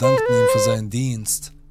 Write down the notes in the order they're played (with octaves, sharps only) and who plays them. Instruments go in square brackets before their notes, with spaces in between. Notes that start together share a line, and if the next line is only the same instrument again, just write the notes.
[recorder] C5
A4
B4
C5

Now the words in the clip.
dankten ihm für seinen Dienst.